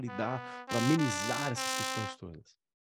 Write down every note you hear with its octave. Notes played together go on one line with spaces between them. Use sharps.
B3
C4
D4
C4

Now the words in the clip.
lidar, para amenizar essas questões todas?